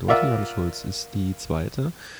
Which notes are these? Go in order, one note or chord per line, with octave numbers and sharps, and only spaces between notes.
F4 A#4 D5 E5 F#5